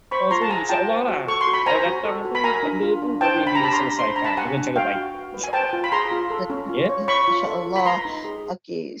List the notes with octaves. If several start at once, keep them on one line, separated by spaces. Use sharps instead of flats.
C5 B5 C#6
F4 A#5 C6
A5
G#4 G#5 A#5
F4 G5 A5
C5
F#4
A4 C#6
C6
F#4
B5
C5 G#5 A#5
F#4
A4
F#4
B5
A#4 G#5 A#5
D4
F4
D4
C5 G5 A5
D4
B5
A#5
G4 A5 B5
A#5 C6
D4
C5 C6
B5
D4 A#5
A5 B5
G4 F#5 G#5
D4
F#4 F5 G5
F#4
B4
B4
G#5
C5 G5 A5
F4
B5
G#4 A#5 C6
F4
A4
C#4
F4
C#5
C#5 B5 C#6
F4
A4
F4
B5
B4 A#5 C6
D#4
G#4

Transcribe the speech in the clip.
Counseling insyaAllah lah. kalau datang tu benda tu boleh diselesaikan dengan cara baik insyaallah Betul. Yeah? InsyaAllah. Okay.